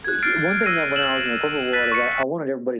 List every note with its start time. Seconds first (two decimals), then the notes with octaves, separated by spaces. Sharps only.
0.04 F#6 G#6
0.23 F6 A6 C7 D7
0.66 E6 F6 A#6 D#7
0.96 E7 F#7
1.73 F#6 A6 B6 D#7
1.92 C#6 C#7